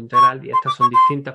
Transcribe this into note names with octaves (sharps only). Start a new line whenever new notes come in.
C#6
C6
D6
C#6
C6